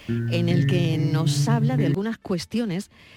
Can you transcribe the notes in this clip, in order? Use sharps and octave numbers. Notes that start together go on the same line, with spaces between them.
A#2
C#3
D3
C#3